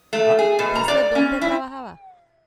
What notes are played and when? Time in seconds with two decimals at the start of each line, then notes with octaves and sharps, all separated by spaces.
0.13 A3
0.39 G#4
0.59 B2
0.75 A#5
0.88 D5
1.15 C#4
1.41 E4